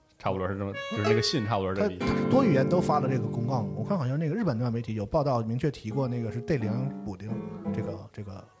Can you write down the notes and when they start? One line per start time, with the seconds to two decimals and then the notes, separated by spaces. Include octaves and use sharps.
0.74 C#5
1.04 F#4 G#4 E5
2.01 G2 A#2 D3 G3 C4
5.91 A#3 G#4
6.59 C#3 F#3 G3 D4
7.28 G#2 E3 F#3 A3
7.64 D2 G2 E3 A3 E4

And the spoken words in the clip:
差不多是这么，就是那个信差不多是这意思。他是多语言都发的这个公告？我看好像那个日本那边媒体有报道，明确提过那个是 D 零补丁 这个这个